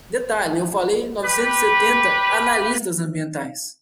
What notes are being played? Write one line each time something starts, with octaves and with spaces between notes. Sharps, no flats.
G4 B4